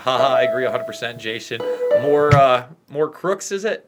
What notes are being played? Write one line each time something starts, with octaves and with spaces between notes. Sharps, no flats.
E5
B4
D5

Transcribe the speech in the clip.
Haha, I agree 100%, Jason. More uh, more crooks, is it?